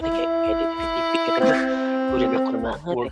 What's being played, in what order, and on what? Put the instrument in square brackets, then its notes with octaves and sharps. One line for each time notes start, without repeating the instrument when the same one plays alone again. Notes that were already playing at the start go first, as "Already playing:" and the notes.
[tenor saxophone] E4
C4